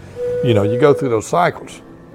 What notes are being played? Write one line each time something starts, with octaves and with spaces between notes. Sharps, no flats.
B4